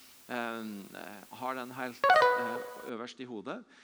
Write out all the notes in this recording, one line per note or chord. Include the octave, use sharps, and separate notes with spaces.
C#5
F#5
D#5
B4